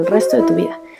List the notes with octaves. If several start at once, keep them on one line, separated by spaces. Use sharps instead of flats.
C5
F#4
C5
D#5
E4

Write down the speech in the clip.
el resto de tu vida.